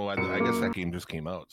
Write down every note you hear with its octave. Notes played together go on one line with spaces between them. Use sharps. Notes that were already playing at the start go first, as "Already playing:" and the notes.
F#2 C#7
A#3